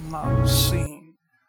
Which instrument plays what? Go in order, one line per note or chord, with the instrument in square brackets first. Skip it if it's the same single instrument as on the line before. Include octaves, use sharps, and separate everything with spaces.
[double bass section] F#1 B1 C#4